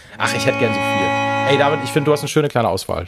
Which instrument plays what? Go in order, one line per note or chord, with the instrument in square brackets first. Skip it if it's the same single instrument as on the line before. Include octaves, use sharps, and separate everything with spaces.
[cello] A2 C#4